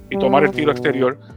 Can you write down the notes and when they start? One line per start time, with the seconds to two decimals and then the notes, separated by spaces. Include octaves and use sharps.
0.13 G3
0.53 B2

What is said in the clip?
tomar el tiro exterior.